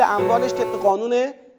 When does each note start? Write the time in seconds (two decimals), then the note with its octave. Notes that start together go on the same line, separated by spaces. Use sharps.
0.18 B2 F#3 A3
0.56 A3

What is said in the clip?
اموالش طبق قانون